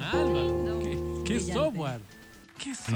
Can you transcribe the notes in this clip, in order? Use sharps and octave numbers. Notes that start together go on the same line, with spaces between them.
D#2 F4 C5 G#5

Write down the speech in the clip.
Álvaro. ¿Qué, software? ¿Qué No,